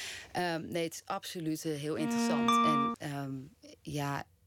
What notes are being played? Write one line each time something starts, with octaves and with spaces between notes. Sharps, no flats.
A#3
D6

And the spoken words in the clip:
Um, nee, het is absoluut uh, heel interessant. En um, ja,